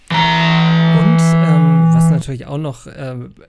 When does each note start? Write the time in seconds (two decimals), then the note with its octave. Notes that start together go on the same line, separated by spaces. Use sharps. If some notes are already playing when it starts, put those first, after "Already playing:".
0.11 E3 A#5